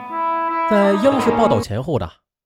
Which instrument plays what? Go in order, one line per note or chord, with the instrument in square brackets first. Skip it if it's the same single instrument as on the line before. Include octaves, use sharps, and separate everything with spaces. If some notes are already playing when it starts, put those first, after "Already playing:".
Already playing: [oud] B3
[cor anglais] E4
E4
D4
D#4
[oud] C#4
C4
B3
[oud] A#3 [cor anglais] C#4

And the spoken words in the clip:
在央视报道前后的